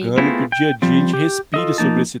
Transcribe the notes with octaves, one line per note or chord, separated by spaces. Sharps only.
A3 B3 C4 E4 F4 G#4
G5
F3 G3 C4
G4
F4 A4 D#5
F3 A#3 D#4 A5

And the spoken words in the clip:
orgânico, que o dia a dia a gente respire sobre esse